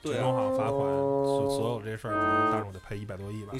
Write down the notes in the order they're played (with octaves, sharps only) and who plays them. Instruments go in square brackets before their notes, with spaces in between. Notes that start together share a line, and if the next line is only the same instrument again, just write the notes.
[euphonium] C4
C#3
[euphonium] A2 [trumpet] D#4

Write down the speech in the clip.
对啊最终好像罚款，就所有这事儿可能大众得赔一百多亿吧你。